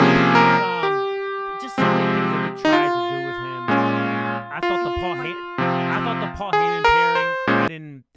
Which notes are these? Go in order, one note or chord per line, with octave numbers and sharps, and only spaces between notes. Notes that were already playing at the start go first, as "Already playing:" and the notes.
Already playing: C3 F3 A#3 C#4 G#4
A#4
G4
C3 F3 G#3 C4
D#4
F4
A#2 G#3 C#4
F4
C3 F3 C4
G#4
A#4
C5
A#2 G#3 C#4 C5